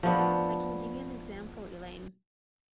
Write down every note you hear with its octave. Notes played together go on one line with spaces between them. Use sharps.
F3 A3 B3 D4